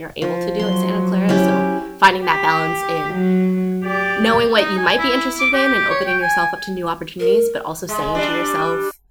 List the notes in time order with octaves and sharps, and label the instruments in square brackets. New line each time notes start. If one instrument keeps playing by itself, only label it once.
[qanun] F3
[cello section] F#3 [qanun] C6
[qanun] C#4 E4 G4
[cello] G4
F#3
G4 D5
[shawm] D#4
G#5
E4
D6
G4
C#5
G5
G#5
[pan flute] A#4
[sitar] G#3
G3 D4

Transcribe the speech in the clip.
you're able to do at Santa Clara. So finding that balance in knowing what you might be interested in and opening yourself up to new opportunities, but also saying to yourself,